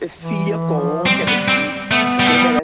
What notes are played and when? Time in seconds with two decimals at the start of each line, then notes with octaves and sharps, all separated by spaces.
0.21 E3
0.49 E3
0.78 F3
1.06 G3 C4
1.28 B3
1.48 C4
1.91 A3 B3
2.20 G3
2.27 A3
2.35 G3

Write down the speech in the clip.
øh, fire gårde, kan man sige. Og dem er der